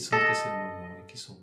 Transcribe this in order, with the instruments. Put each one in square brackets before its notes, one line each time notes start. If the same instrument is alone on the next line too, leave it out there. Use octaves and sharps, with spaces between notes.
[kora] A4 [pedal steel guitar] D#5